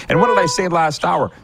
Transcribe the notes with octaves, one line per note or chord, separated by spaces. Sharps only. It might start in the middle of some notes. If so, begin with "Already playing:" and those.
B4